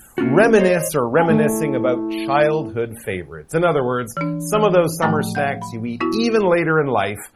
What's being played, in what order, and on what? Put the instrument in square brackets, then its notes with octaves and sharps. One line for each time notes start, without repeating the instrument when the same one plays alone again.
[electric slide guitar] A#3 C#4 F4 F#4
C5 C#5 D#5
[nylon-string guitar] A3 E4 G#5
[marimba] E3 D4
E3
A2 F3 A3 G#5 A#5 D6
F5 F#5 G6
B5
B3 E4 F#4